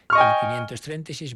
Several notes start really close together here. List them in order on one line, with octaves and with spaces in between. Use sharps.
F6 C#6 D#5 G#5 G5